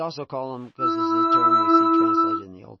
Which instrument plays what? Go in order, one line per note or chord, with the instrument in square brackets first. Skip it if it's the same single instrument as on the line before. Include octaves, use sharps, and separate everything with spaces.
[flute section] E4 E6